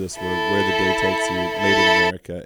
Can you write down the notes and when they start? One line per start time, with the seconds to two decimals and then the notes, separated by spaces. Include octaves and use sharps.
0.18 E4 A4
1.57 E4 A4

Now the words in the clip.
this were Where the Day Takes You, Made in America,